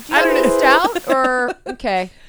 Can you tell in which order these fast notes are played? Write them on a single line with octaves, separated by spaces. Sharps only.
G#4 C5 E4 B4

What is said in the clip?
Do you I have any know. stout? Or okay,